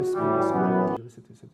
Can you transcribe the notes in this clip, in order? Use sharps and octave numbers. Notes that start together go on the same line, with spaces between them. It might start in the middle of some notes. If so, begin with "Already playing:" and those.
Already playing: F#4
A2 E3 G3
F#2 E3 B3